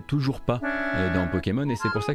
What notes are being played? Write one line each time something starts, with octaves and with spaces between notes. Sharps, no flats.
C#4 D4 E5
A#5
A5 C6 F6 G#6
G#4 G#5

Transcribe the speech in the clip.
toujours pas dans Pokémon et c'est pour ça